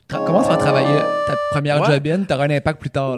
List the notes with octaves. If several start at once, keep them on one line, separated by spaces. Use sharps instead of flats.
C#3 F3 G#3 C4 D#4 C#5
D5
C#5
D5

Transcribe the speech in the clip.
commence par travailler ta première Ouais. job in, tu auras un impact plus tard.